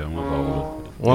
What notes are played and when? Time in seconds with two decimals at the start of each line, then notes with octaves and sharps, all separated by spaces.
0.15 C#3
0.42 D#3